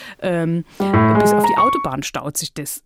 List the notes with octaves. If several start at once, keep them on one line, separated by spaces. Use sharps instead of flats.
G3
A2
G#3
A#5
C#6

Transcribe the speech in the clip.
ähm, bis auf die Autobahn staut sich das.